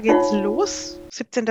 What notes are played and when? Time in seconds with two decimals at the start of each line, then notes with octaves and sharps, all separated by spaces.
0.08 D#4 F4 C#5 F#5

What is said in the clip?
geht es los. 17.